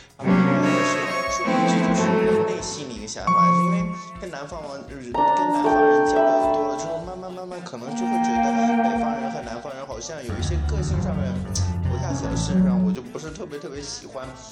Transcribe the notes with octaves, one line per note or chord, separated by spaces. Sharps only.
C3 F#3 G3 A#3 C#4 D4
C5 C#5 D#5 E5
C#6
F3 A3 B3 C4 E4
G#2 E3 F#3 A3
F3 C#6
D4 A#5
A3 G5
E5 B5
A#3 G5
F2
D2
E2
F#1
F#2
F2
C3
C#4
A1
F#3